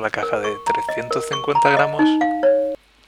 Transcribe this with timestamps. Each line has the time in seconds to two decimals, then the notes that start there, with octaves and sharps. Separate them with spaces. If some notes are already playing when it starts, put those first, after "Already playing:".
0.23 A#4
0.44 C#6
0.67 A#5
0.89 D#5
1.11 A#4
1.33 C#6
1.55 A#5
1.77 D#5
1.99 D#4
2.21 F5
2.43 C#5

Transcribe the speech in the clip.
la caja de 350 gramos